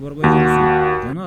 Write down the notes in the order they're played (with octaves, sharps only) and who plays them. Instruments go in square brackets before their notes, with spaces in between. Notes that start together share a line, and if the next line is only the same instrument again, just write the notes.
[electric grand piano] D#2 [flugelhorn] F#4